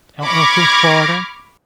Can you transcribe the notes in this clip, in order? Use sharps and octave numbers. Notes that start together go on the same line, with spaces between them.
B5 C#6 D6 F6 G#6 A#6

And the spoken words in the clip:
É um filme fora